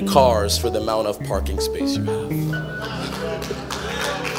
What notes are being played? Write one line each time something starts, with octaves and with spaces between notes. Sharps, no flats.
G3
E2
F#4
C#3
C#2
A4
C#4
G#2
A4
D#3
F#6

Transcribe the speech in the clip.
cars for the amount of parking space you have.